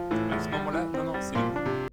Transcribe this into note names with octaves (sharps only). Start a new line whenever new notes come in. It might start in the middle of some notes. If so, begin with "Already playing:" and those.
Already playing: F3
A2 E3
E2
G3
E3
C4
G3
A#2 F3
D4
C3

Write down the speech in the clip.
À ce moment-là, non, non, c'est les Wou